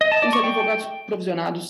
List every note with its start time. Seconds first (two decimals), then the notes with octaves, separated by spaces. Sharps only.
0.01 D#5
0.12 A5
0.22 D5
0.33 C#6
0.44 G5